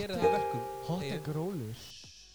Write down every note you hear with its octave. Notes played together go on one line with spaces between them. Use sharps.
G4 A#4 C5 G#5